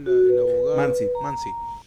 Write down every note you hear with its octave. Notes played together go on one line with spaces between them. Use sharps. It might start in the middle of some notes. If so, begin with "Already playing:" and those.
F#4
B4
A#5